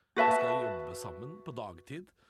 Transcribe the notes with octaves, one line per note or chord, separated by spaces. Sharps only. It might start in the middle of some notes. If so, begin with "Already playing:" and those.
F#4 B4 E5 A5